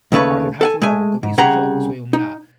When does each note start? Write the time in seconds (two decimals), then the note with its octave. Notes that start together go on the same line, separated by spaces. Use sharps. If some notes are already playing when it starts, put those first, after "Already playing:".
0.12 D#2 C#3 A3 B4 C#5
0.61 A4 F#5 G#5
0.82 G#3 A3 G#5
1.23 G#2
1.38 C2 C#3 G4 G#4 F#5 A#5
2.13 D#4